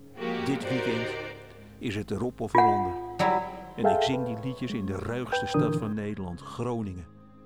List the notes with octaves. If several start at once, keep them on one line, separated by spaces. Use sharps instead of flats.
F3 G#3 A#3 F#4 G4
D#4 F#4 G4 A#4 C5 D5
F4 F#5
F#3 G3 E4
G#4 A4 E5 F5 G5 A5
B4
G#3
B4 G5 G6
A#2 D3 E3 D4 A#4 D#6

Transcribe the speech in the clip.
Dit weekend is het erop of eronder. En ik zing die liedjes in de ruigste stad van Nederland, Groningen.